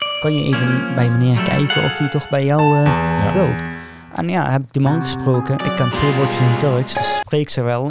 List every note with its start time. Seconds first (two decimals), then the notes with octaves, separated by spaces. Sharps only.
0.02 D5
0.53 F3 A#3 C#4
1.36 F#3 G3 A3 E4 A4
1.70 G#4 A4 F5 F#5
2.59 A5
2.86 E2
4.86 C3 F#4
5.34 G#4
5.61 F#3 D5
5.93 B2 G3 G#3 D#4 F4
6.96 G#4 C#5 D5 F5 G#5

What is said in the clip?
kan je even bij meneer kijken of die toch bij jou eh, Ja. wilt? En ja, heb ik die man gesproken. Ik kan twee woordjes in Turks, dus spreek ze wel.